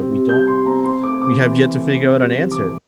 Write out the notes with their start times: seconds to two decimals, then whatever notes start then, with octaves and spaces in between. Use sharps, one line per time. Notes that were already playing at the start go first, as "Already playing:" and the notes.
Already playing: C3 C4
0.11 C3
0.29 G3 G6
0.47 C3 C6
0.66 C4 A#5
0.85 C4 C6
1.03 A3 D6
1.22 C3 D6
1.40 E3
1.59 C4
1.77 A3
1.96 C4
2.14 G3
2.33 C3
2.51 E3 D6